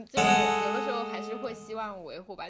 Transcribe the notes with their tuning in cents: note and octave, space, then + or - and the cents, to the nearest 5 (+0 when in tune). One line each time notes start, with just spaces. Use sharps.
G#3 +0 A4 +0 F#5 +0